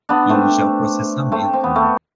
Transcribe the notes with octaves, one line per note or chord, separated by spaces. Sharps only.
B3 D4
A3 C4
A3 C4
C4
B3
A3